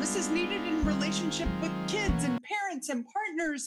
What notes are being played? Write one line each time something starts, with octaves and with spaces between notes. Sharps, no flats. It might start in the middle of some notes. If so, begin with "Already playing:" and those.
Already playing: G3 G#3 B3 D4 F4
D#3 G3 G#3 C4 F4
F#3
B2 E3 F#3 A#3 C#4